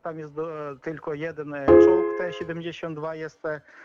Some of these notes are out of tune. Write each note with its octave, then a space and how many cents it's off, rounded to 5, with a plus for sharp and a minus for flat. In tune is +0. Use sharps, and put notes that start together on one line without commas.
F4 -35 G#4 +10 C5 +0